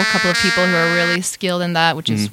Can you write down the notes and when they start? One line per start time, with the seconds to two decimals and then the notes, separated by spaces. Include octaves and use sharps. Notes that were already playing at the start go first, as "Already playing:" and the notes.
Already playing: A3
0.34 A#3